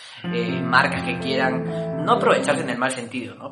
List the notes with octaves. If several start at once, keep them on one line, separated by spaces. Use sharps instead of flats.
F3
C3
F2
F2
A3
E3
E4
C3
G3
C3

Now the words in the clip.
eh, marcas que quieran, no aprovecharse en el mal sentido, ¿no?